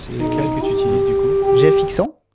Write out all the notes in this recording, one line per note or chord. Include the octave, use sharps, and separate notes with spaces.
D#4
G4
G4